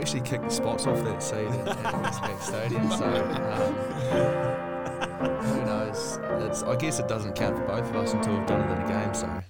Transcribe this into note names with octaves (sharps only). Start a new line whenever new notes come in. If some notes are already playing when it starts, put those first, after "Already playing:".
Already playing: D2 D3 F3 D4
D4
A#3
C4
C4
F2 D3 F3 A#3
G2 D#3
G3
A3
F2 C3 F3 A#3
C4
F2 D3 F3 D4
C2 C3 D#3 C4
A3
A3
C4
A#4
D#5
D#5
D2 D3 F3 D5
D5
C5
F4
C2 A#2 F3 D4
C4
A#3
A#3
A3
A3
G3
D2 D3 F3 G3
A#3
A3
G3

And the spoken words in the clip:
actually kicked the spots off that seat in, at Westpac Stadium, so um, who knows? It's I guess it doesn't count for both of us until we've done it in a game. So